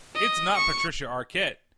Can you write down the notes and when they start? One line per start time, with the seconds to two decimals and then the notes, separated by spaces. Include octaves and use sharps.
0.15 D#5
0.56 C#6